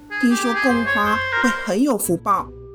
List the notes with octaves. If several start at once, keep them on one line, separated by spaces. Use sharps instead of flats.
G#4
G4
G4
G#4
C5
C#5
C5
A#4
C5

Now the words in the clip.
听说供花会很有福报，